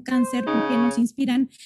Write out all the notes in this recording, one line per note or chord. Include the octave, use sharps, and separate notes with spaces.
C5
C#3 D#4
C#5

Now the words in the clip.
cáncer porque nos inspiran